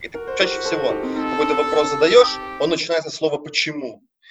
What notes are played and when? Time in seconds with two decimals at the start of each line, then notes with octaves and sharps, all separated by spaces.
0.14 F#4 A#4
0.27 C5
0.41 G4 A#4
0.64 A4 C5
0.90 D#4 G4
1.03 C4 D#4
1.15 C4 D#4 A4
2.17 G4